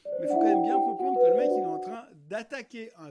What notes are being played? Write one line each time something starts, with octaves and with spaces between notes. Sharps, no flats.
D5
C5
D4 D5
F#5
E4 E5
G4 G5
G4 G5
F#4 F#5
B4
C5
D4 D5
F#4 F#5